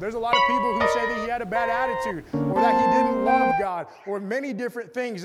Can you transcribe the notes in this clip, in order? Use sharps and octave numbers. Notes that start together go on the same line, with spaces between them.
C#5 B5
A#4 D5 D#5
C5 A#5
D3 A#3 C#4
A#3 C4 C5 A5
G5